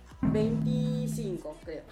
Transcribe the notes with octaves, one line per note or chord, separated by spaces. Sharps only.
D#3 A3 C4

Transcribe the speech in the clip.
25, creo.